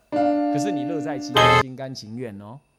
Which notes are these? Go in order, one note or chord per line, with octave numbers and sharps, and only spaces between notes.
D4 F5
E1 G#4 A4 C5 D#5 G7